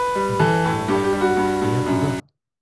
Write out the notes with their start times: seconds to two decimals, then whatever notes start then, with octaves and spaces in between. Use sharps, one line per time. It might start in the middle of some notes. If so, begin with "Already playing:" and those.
Already playing: B4
0.15 G3
0.40 E3 A4
0.65 A2
0.88 G2 G4
1.04 G4
1.13 G3
1.21 F#4
1.37 G2
1.61 G2
1.86 F#2